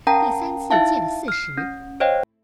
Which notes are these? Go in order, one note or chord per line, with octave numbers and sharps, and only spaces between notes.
C#4 A#4 F5 G5 A5 A#5
D#4 E4 E5 F5 A5
F6 C7
C#4
C5 C#5 D#5 F5 G5